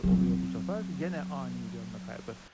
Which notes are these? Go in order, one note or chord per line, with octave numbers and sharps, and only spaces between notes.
F#3 C4